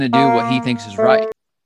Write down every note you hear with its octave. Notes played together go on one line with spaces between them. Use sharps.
A#3
A3